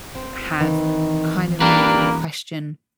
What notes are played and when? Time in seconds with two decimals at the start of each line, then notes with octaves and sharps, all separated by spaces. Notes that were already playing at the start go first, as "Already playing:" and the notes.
0.15 C4
0.60 D#3 E3
1.60 D#1 A#3 D4 G4 B4 A#5 B5 F#6